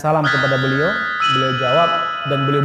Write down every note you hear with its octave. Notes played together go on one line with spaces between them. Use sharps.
D#6 F6 F#6 G#6 A6 B6
E6 D#7 F#7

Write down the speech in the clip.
salam kepada beliau, beliau jawab dan beliau